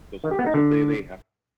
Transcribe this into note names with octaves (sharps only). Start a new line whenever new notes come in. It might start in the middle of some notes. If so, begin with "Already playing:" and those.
D#3
G4
B3
D#4
D3